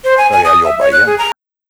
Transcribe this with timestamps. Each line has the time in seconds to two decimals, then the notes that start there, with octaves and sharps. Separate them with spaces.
0.04 C5
0.17 G#5
0.32 G#5
0.45 D#6
0.64 E5
0.80 C#5
0.92 F#6
1.06 G#4
1.18 A#5